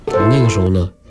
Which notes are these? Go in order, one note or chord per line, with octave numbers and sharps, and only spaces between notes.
A4
C5
E4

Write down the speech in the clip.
然后那个时候呢？